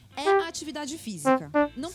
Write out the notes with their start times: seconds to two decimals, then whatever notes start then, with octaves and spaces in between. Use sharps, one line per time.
0.26 G4
1.26 C4
1.55 D4